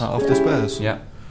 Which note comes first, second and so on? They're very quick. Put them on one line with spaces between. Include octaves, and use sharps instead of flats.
G#4 C#4 D#5 G4 E4